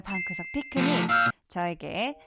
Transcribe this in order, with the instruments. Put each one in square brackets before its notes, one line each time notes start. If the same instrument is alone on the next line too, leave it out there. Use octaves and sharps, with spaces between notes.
[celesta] C7 E7
[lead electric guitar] F3 A3
[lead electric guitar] A#2 F5 [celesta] E6 F6 G6